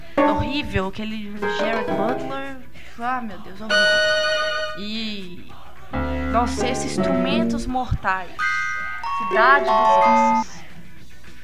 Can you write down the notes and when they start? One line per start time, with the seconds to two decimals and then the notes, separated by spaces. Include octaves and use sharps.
0.18 D4 D#4 C#5
1.42 G#4 A#4 C5
1.59 D4 D#4 D#5
1.73 A#4 B4
1.88 C3 D#3 E4
2.09 G#3
3.70 D#5 F#6
5.93 D2 C4
6.57 D2 G#3 G4
6.96 F3 F#3 E5
7.31 A#2
8.39 D#6 F#6 G6 B6 C7
9.04 A#5 C#6
9.31 F#4 G4 E5
9.67 E5 F#5 A5 C6 C#6
9.85 C#5 A5
10.01 A#3 A5 B5 D#6 C7